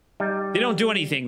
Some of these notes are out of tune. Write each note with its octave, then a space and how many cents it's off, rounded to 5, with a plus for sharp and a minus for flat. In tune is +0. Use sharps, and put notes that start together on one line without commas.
G3 +0 D#4 +0